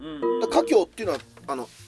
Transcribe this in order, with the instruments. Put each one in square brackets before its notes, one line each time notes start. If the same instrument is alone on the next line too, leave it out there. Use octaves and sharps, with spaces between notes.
[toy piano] F4 A#4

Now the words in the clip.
華僑っていうのはあの